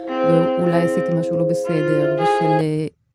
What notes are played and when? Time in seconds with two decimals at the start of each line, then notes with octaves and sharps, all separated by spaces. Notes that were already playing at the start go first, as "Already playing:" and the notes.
Already playing: E4 C5 F5
0.08 C4 G#4
0.26 C5
0.44 E4
0.61 C4 F5
0.78 G#4
0.97 C5
1.13 E4
1.30 F5
1.48 G#4
1.65 F4 C5
1.83 E4
2.01 E5
2.18 G#4 A4
2.36 C5